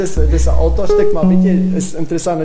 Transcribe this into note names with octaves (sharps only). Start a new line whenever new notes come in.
B1
G#4
F#3